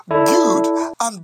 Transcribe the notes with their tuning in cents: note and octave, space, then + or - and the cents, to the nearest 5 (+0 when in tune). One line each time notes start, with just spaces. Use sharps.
E4 +0 A4 +0 D5 -25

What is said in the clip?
good and